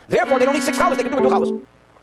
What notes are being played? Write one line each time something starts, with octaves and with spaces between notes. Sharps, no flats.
B3 C#4
A3 G4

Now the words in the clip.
Therefore, they don't need six challahs. They can do it two challahs.